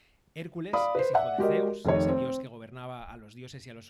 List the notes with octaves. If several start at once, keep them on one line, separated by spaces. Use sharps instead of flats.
D5 F5 B5 D#6
B4 C5
D5 E5 F#5
G#3 F#4 G4 A#4 D5 D#5
F1 D#3 C#5
C4